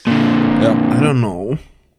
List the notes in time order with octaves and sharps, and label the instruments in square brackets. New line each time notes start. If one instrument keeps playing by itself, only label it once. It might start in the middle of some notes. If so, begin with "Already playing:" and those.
[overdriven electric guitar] A#2 D3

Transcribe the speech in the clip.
ja, I don't know.